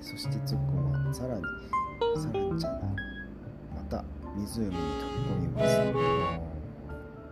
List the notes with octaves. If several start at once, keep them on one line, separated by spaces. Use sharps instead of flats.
C#7
C#3
F#6
F6
C6
A#4
D#3
G4
E3
E5
G2
G#6
C#4 G#4
B2 D3 F3
C3 E3 G#3 B4 E5
E3 G#4 C#5 C#6